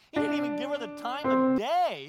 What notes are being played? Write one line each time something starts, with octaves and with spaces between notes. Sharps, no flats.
D4
C4